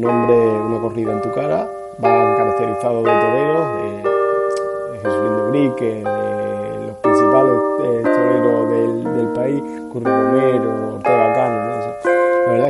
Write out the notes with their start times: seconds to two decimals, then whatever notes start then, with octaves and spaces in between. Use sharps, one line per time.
0.05 F4 G#4 D#5 G#5
1.05 G4 D5 F5
2.04 G4 D5 F5 G#5
3.05 F4 G#4 D#5 G#5
4.05 G4 A#4 D5
5.05 D#4 G4 C5 F5
6.04 G#4 C5 G5
7.04 D#4 G4 D5
8.04 D4 F4 C5 D#5
9.05 A#3 D#4 A#4
10.05 C4 G4 C5 D#5 G5
11.05 G#4 D5 F5 G#5
12.05 F4 C5 F5